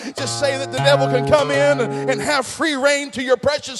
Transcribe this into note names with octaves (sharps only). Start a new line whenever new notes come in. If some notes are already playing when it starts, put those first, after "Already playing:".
A#2
C#3
D3
C#3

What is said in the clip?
Just say that the devil can come in and have free rein to your precious